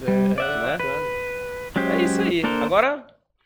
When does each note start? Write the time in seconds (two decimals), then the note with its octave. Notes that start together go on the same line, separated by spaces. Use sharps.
0.08 G3
0.38 D5 E5 F#5
0.80 B4
1.76 F#3 G#3 C#4 G4 C5
2.44 A#3 D4 A4 A#4 C5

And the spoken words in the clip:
É, Né? bacana. É isso aí. Agora,